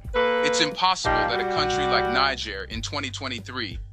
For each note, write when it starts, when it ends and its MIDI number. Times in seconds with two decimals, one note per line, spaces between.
0.15 0.71 58
0.15 0.71 69
0.15 0.71 71
1.04 1.27 53
1.04 1.27 55
1.04 1.27 58
1.04 1.27 63
1.04 1.27 67
1.33 2.35 55
1.33 2.35 66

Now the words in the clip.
It's impossible that a country like Niger in 2023